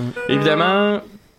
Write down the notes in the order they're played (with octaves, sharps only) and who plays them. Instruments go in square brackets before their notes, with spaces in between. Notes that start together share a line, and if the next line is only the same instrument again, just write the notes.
[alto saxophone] B4
G#3
[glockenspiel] D6
D6 F7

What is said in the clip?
Évidemment,